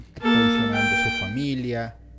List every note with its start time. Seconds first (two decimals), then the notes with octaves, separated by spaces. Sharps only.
0.21 A#3 A4
0.73 G5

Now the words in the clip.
traicionando a su familia,